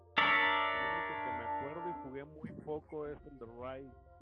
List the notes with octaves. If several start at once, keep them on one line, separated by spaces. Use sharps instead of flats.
D4 A#4 C#5 D5 E5